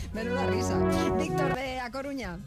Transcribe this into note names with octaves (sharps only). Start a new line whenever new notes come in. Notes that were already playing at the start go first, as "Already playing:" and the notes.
F#2 F#3 B4
E4
C#3 E3 F#4